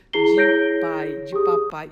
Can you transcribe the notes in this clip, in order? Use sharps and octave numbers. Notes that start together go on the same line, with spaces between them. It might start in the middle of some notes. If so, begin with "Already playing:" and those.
E4 G#4 A#5 C7 G7
E4 G#4 C#5 G6 A#6 D7
G4 G#4 D#6